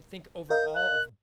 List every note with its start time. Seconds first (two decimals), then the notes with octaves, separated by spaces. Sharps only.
0.50 A#4 D#5 F5 G6
0.75 F#6